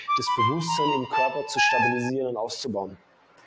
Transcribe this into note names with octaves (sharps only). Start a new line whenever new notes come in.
D6
B5
C6
A#5
B5
A#5
A5
G#5
A5
G#5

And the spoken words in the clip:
das Bewusstsein im Körper zu stabilisieren und auszubauen.